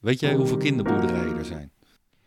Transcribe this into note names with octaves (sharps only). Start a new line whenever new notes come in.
C3 D#3 G3
F3 A#3 D#4 F#4 A#4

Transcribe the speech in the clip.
Weet jij hoeveel kinderboerderijen er zijn?